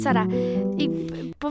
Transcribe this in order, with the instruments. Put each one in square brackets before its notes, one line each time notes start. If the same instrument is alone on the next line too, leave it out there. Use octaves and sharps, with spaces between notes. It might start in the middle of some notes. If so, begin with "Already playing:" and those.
Already playing: [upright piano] A2
F#3
B3
G3
E3
E3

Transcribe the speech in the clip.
så här, i, på